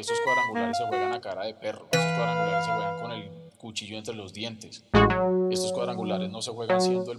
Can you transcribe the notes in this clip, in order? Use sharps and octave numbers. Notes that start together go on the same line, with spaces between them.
A#4
B5
A#3
F5
F#4
E3 B4 F5
A1 G#3 F#4
F#3
F#3